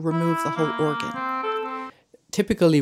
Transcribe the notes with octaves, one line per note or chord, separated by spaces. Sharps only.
E4
A#3
A#3
C4
A4
C4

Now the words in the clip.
remove the whole organ? Typically,